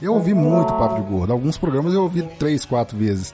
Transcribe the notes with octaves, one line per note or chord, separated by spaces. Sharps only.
E3 G#3
A3
B3
F#3 A3
F#3
E3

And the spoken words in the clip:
Eu ouvi muito Papo de Gordo. Alguns programas eu ouvi três, quatro vezes.